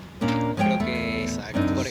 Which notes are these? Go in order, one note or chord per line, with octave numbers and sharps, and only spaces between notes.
A#2 A#3 C#4 D4
F3 G#3 C#5 F5 G5
E2 A3
F#2 C4 D4 D#4